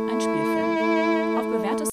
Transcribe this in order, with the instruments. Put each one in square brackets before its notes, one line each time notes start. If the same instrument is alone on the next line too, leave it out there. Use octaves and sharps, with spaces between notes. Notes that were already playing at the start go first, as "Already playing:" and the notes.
Already playing: [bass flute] A3 [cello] E4
[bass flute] A3